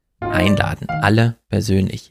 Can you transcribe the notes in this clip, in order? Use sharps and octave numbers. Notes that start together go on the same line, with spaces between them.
G#1 G#2 D#3 A#3 F4
D#4
C5
D5
G2 D#3 G3
D#3 G#3 F5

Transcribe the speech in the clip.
einladen. Alle persönlich.